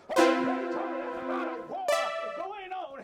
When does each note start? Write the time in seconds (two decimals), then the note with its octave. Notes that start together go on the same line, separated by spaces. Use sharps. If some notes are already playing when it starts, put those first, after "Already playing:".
0.16 C4 E4 F4 B4 C5
1.88 D5 E5